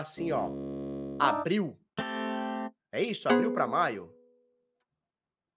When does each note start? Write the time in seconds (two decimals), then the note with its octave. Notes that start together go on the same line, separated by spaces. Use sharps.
0.17 C#2
1.22 D4 D#4 E5
1.99 A3 C4 G4 A4
3.30 B3 G#4 C5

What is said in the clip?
assim, ó, abril. É isso? Abril para maio?